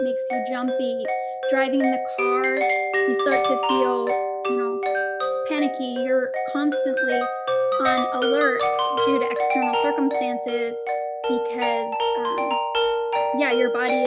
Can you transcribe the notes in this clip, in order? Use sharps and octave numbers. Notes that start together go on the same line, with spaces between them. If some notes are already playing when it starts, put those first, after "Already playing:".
Already playing: C5
D#5 F#5
C5
D#5 F#5
C5
D#5 F#5
G4 D7
C7
D5 F#5
C7
G4 A#6
D6
D5 F#5
D6
A#5
G4 C6
D5 F#5
G4 D6
D5 F#5
G6
C5 D#6
D#5 F#5
C5
D#5 F#5
C5 F#6
G6
D#5 F#5
D#6
C5 D6
D#6
D#5 F#5 D#6
D6
A#4 F#6
D#6
D5 F#5 D6
C6
A#4 C6
D5 F#5
G5
A5
A#4 A#5
D5 F#5
A#4
D5 F#5
A#4 A5
D5 G5 A#5
A5
A#4 A#5
C6
D5 G5
A#5
A#4 A5
D5 G5 A#5
A#4
D5 G5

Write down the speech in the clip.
makes you jumpy. Driving in the car, you start to feel, you know, panicky. You're constantly on alert due to external circumstances because, um, yeah, your body